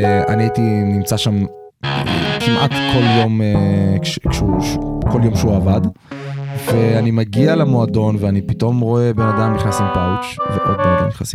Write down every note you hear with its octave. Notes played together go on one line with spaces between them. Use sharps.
G#4 B4 F#5
C#2
G#2 F3
D2 G#3
A#3
C#3 C#4
A#3 F#4
D#3 F3
E1 C2 E3
D1 D4
A#1 A2 F3 G#3
E2 G3
F#2 F#3
C#3
G#3 B3 B4 C5 E5
E3 G3 A#3 C4 G#4 C5
G3 C#4 G4 C#5
B3
C4 B4 D5 D6
D4 C#5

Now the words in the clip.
אני הייתי נמצא שם כמעט כל יום, כש, כשהוא, כל יום שהוא עבד. ואני מגיע למועדון ואני פתאום רואה בן אדם נכנס עם פאוץ' ועוד בן אדם נכנס